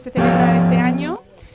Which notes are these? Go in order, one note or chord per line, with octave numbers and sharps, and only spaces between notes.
F3 B3 G4 A4 C#5 F5